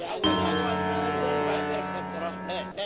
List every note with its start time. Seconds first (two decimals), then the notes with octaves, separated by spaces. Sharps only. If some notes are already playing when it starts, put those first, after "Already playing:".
0.24 F#2 D3 D#4 G7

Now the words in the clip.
يعني أول ما أول ما نزل بعد الفترة. اي